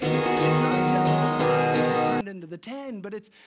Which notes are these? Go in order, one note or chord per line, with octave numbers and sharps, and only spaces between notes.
D#3 B3 D#4 F#4
G#4
F#4
D#3 B3 D#4 F#4
F#3 D#4
D#3 G#3 D#4
B2 B3 D#4 G#4
D#3 B3 D#4